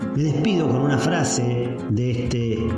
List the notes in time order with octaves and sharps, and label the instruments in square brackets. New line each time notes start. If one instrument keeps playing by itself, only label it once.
[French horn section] F3 F#3 A3 C4